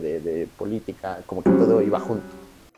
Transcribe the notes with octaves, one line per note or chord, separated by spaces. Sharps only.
F#3 G3 C4 C#4